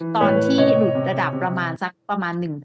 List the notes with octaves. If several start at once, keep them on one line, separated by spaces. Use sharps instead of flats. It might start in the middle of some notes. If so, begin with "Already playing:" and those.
Already playing: E3
A2 B4 C#5
C3 C#5 D#5
C3
C3